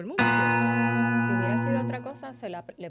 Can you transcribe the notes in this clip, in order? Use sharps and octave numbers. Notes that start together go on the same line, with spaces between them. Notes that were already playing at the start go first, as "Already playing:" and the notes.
A#2 B3